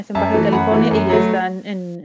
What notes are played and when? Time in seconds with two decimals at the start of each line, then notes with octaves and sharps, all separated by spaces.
0.15 F#2 E5 A5
0.34 E3 A3
0.52 F#2 F#5 B5
0.71 E3 A3
0.91 F#2
1.10 F#3 A3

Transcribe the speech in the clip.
es en Baja California y ya están en,